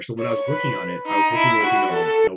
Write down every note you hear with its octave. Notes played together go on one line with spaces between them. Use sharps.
C#5
B4
D#4
E4
F#4
A4